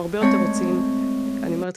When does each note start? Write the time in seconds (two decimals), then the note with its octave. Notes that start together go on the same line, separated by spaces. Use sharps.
0.21 G#3 A3 C4 C#5